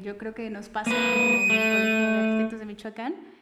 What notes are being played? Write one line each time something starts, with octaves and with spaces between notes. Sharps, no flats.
A#3 B4 D#7
A3